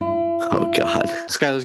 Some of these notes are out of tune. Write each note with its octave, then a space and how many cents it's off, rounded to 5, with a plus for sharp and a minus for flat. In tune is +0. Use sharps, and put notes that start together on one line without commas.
E4 +40
E4 +40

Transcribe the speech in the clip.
Oh God. Skyler's